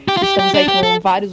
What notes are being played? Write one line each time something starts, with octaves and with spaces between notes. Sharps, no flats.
G4
F4
G4
G4
D4
G4
A4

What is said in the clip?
estamos aí com vários